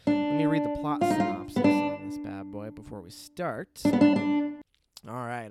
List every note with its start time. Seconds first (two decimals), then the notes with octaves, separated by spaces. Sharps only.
0.07 D4
1.01 F4
1.10 D#4
1.20 F4
1.56 B3
1.64 D4
3.85 D4
3.93 B3
4.01 D4
4.16 D4